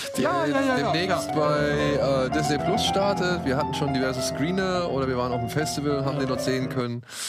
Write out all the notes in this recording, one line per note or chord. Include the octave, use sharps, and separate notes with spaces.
C#5
D3 C5
G2 C#5
D3 D5
G2 D#5
D3 F5
G2
F5
D3
G2 E5
C3 F#5
C#5
D#3 C5
D2 C#5
D2 D5
C5
C3 C#5
D#3
D2
D2 F5
C3 F#5
E3 E5
F5
F2 F#5
F2 G5
C3 G#5
E3
F2
F2
C3 A5
D#3 G#5
C2 F5
C2 D#5
C3 E5
D#3
C2
C2
B2 F5
E2
B2
E2
B2 F5
E2
B2 F5
E2
C3 E5
D#3
C2 C5
C#5
C2 D5
C3 D#5
D#3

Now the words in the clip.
Der Ja, ja, ja, ja, demnächst bei äh, Disney Plus startet. Wir hatten schon diverse Screener oder wir waren auf dem Festival und haben den dort sehen können.